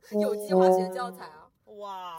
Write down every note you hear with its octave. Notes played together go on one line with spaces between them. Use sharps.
G#3
F#3